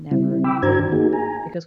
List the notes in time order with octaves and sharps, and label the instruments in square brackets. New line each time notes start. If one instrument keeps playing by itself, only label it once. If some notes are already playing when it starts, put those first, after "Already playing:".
[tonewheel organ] C#3 G3 C4 E4
G5 B5 D6 E6
G2 D4 F#4 C5 A#5 G#6
D#3
A#3 D#4 F#4 G#4
G#5 A#5